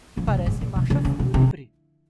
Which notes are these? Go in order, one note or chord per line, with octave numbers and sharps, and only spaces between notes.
F3
C3
F#2
G#2
A#2
C3
C#3
C#3
C3
C3